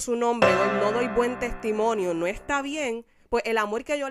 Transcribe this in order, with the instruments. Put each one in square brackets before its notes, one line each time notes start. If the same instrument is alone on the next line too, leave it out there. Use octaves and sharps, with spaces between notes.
[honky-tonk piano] C2 C5 D5 E5 E7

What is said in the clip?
su nombre, doy, no doy buen testimonio, no está bien, pues el amor que yo